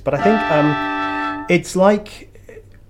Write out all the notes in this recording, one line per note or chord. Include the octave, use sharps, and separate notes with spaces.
D4 G4 E5 F5 A5